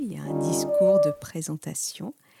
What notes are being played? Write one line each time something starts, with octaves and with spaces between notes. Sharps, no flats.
D3 G3 C#4 D#4 F4
D5